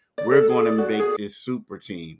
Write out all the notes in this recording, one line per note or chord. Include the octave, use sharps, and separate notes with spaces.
D5
A4
G#4
D5
F#4
G#4